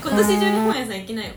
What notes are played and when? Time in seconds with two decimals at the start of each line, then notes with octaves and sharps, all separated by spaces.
0.12 G#3
0.57 A3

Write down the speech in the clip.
今年中に本屋さん行きなよ。